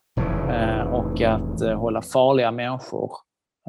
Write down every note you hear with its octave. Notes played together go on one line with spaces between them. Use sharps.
F1 A2 C#3 E3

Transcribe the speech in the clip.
eh, och att hålla farliga människor